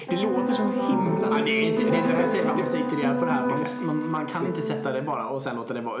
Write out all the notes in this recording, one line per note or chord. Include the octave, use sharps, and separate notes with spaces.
C4
B3
B3
C4
B3
G3
F#3
A3
A3
A3
B3
C4
B3
A3
B3
C4
B3
B3
B3
B3
A3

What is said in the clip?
det låter så himla... Ja, det, är inte, det är därför jag säger att man måste iterera på det här. Man, måste, man, man kan inte sätta det bara och sen låta det vara.